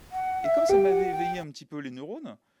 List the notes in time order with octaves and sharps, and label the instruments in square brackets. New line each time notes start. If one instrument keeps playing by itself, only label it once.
[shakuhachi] F#5
F#5
E5
[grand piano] G4 [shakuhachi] G5
[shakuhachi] F#5
G5